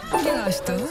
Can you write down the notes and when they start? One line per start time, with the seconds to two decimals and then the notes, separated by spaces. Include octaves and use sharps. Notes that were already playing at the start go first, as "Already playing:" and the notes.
0.12 D#3 G4 A5
0.25 E4 D5 E5
0.46 C#5
0.67 B3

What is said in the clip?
Uděláš to?